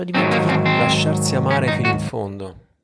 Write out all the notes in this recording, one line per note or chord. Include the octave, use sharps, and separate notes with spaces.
G#2 D#3 F#3 C4
A#3
C4
C4
C#4
D#4
F#4